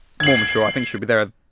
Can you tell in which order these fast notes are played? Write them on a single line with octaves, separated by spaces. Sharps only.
G#6 F#7 C7 D7